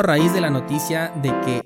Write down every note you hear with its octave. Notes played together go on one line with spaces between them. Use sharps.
F3 A3 C4 E4 B5
A5
E3 G3 C4 F4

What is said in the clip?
a raíz de la noticia de que